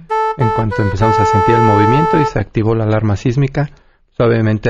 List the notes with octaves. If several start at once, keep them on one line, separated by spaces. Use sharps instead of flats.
A4
A4
B4
A4